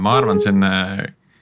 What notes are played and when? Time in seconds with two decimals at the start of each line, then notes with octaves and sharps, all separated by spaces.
0.12 G#4
0.22 A4
0.32 G#4